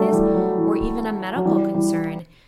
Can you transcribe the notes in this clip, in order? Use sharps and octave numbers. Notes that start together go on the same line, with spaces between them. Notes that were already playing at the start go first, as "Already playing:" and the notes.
Already playing: F#3 G3 A3
E3 G3
F#3
E3
F#3
E3 G3
E3 G3